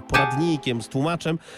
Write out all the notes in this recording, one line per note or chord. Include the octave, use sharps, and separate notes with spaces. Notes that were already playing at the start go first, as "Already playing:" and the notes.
G4 G#4 F#5 G#5 A5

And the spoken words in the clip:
poradnikiem, z tłumaczem,